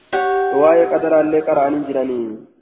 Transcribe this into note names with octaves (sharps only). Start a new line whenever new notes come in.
G4 C#5 F#5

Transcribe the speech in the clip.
واي قدر اللي قرأني جرني